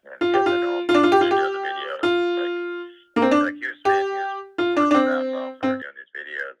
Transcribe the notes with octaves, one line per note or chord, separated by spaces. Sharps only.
F4
G4
F4
F4
D4
F4
G4
F4
G4
F4
A#3
C4
D4
G4
F4
D4
D4
C4
C4